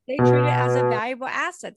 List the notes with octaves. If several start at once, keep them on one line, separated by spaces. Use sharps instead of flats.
B2